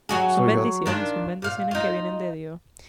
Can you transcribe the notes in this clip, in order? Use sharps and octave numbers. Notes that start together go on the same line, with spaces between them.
F#3 F#4 G#4
D#3 D4 F4
A#2 F5
D#4 F4